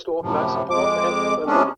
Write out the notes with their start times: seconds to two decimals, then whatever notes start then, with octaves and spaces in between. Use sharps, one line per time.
0.21 F#2 A2 C3 F3
0.70 F2 G#3 D6
1.46 C3 G#3 B3 C#4 D4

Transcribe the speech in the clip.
stor oppmerksomhet mot